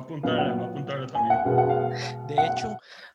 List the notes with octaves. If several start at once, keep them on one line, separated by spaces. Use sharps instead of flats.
A#2 F#3 B3 F5
F#5
G#5
F#5
B2 G#3 B3 F5
F#5
F5
F#5